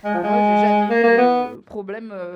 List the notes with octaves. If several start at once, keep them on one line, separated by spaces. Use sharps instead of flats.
G#3
F3
G#3
A#3
A#3
B3